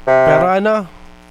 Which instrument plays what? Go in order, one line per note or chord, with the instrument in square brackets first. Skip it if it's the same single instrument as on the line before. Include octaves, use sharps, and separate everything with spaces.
[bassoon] C3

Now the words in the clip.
Pero ano,